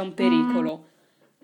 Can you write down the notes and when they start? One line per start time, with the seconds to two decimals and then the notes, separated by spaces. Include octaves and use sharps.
0.19 B3